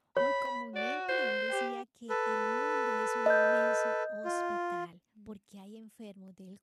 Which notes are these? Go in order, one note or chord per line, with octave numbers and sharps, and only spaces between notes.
C#5 B5
F#4 D5
C5
G4
A4 B4
D#5 G6
F4